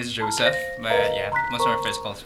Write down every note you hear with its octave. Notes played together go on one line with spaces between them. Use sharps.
E4 A5 A#5 C6 F6
C5 F5 A#6
A#4 B4 D#5 F5 A#5
A#5 C6 F#6 B6
A#4 C5 A#5 C#6